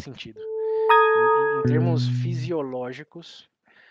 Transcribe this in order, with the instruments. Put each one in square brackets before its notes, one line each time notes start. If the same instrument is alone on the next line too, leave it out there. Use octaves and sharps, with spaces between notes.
[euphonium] A4
[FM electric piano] A#5 D#6 G#6
B2